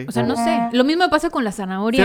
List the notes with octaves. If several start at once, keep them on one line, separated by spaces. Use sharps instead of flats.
B2
F#2
A#3